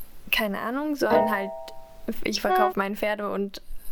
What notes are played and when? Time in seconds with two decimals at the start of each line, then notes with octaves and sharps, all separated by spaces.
1.10 A#3 D#4 B4 E5 G5 A#5
2.48 F#4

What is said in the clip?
keine Ahnung, sollen halt, ich verkaufe meine Pferde und